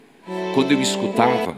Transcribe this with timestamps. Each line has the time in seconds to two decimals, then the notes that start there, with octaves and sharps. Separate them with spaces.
0.27 F#3 E4 A4 C5
0.70 G3
1.14 A3 B3 E4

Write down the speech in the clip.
quando eu escutava,